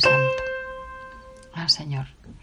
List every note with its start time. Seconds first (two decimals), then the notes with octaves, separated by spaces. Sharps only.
0.03 C5 E7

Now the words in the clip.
santo. Ah, Señor,